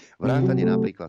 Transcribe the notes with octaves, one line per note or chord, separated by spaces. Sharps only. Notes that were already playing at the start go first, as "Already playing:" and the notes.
C3
F#3
A3